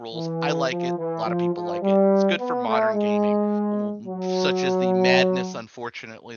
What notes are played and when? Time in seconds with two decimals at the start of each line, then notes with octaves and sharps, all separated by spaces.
0.14 E3
0.71 F3
0.98 E3
1.26 F3
1.55 F3
1.82 G3
2.39 B3
2.66 A3
2.94 G#3
4.07 F#3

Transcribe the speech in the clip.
rules. I like it. A lot of people like it. It's good for modern gaming, such as the madness, unfortunately,